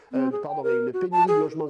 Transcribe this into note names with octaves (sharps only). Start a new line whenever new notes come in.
C4
G#4
G5
A#4
F#4
A5
G#4